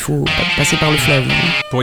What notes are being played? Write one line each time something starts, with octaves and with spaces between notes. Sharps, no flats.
D#3
F3
F3
F3
D#3
C#3
C3
C3
C#3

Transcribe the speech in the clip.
faut Alors. pa- passer par le fleuve. hein. Pour